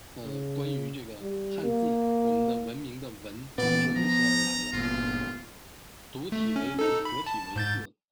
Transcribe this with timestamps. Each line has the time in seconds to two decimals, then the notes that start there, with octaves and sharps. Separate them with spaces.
0.24 C#3
1.22 G3
1.64 A#3
3.58 A#2 E3 B3 D5
3.96 F3 A#5
4.73 G1 A#2 F4
6.32 A3
6.56 C#4
6.79 D#4 A4
7.05 B5
7.26 A5
7.56 G#2 G6 A6